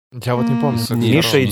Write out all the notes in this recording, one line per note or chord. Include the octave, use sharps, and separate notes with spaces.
A#3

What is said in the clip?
Я вот не помню, как Сіневіч, Міша і.